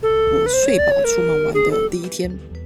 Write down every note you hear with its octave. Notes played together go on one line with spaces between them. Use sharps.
A4
B4
C5
C#5
D5
C#5
A#4
G#4
A4